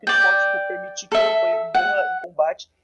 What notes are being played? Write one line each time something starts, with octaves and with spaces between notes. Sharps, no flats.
D5 G5
A4 E5
F#5